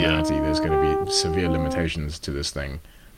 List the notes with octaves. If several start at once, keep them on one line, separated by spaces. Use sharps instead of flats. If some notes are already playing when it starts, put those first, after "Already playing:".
Already playing: D#4
G4
G4
C4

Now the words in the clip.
humanity. There's going to be severe limitations to this thing